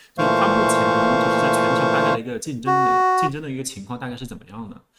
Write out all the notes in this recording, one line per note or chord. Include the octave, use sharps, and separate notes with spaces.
A#2 E3 A3 C5 F5 C#6
F#4